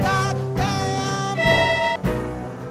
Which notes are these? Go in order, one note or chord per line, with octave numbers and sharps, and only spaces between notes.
C3
E5 A#5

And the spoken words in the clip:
Goddamn.